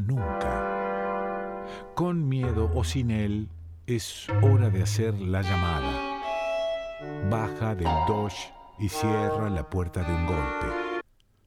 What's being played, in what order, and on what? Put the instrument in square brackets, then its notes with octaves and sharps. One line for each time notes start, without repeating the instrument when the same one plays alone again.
[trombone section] A1 G3 F4 B4
[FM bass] E2
G#2
[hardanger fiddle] G4
C#4
E5
[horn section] D3 F#4
[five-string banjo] F5 F#5 G#5 A#5 B5
[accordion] D#3
[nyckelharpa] D4 [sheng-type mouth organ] G5 A5 D#6
[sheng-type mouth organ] F#4 A4 A#4
[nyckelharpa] F4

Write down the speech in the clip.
nunca. Con miedo o sin él, es hora de hacer la llamada baja del Dodge y cierra la puerta de un golpe.